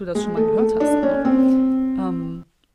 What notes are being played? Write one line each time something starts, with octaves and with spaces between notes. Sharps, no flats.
G#3
A3
A3
D4
C#4
C4